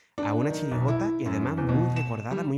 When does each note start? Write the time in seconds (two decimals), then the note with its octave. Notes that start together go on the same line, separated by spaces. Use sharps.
0.18 D4
0.50 D#3
0.71 B1
0.88 E4
1.25 F#2
1.57 E2
1.69 B2
1.96 E7
2.31 G3